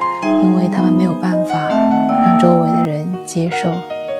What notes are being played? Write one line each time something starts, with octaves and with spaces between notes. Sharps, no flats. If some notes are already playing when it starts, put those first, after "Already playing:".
G3 D#4 E5
B3 D#4
D#5
A3 C4 E5 A5
A#3 D5 G5 E6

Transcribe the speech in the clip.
因为他们没有办法让周围的人接受